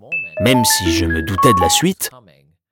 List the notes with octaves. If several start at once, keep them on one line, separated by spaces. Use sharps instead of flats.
E7
D#5
A5
A6
E4
G#6
C#6
G#5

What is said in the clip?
Même si je me doutais de la suite,